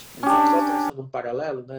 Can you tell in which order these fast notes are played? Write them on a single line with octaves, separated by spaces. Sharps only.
C#4 G4 D4